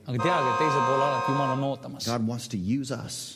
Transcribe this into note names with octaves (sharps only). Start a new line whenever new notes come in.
F#3 A#3 C5 D#6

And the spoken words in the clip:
aga teage, et teisel pool alati Jumal on ootamas. God wants to use us.